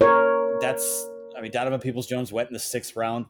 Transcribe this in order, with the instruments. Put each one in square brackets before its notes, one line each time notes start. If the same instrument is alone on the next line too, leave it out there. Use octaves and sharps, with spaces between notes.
[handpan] A#4 C#5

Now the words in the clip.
that's, I mean, Donovan Peoples Jones went in the sixth round.